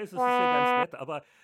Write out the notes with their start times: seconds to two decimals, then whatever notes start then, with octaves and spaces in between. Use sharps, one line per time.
0.18 B3